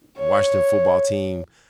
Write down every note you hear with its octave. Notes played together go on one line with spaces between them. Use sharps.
C#5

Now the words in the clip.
Washington football team